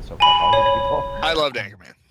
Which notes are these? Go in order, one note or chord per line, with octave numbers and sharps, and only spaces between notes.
G#5 B5
C#5